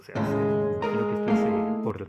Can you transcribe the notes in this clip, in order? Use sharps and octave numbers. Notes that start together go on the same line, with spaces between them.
D#2 A2 C#3 G#3
G#3 G#4 A#4 A#5
A3 A#3 D#4 E4 F5